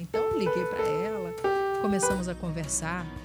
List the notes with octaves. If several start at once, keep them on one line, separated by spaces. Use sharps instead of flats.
A4
B4
A4
G4
B4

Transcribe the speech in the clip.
Então liguei para ela, começamos a conversar.